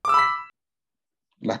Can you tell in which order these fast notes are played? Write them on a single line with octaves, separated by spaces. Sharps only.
D6 E6 B5 B6